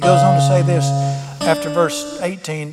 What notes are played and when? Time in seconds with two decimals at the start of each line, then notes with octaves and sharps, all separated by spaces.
0.02 C#3
1.41 D4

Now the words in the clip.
goes on to say this after verse 18,